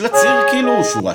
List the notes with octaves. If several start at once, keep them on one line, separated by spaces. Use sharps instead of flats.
G#4 C#5
G#4 D#5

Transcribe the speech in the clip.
לציר כאילו שורה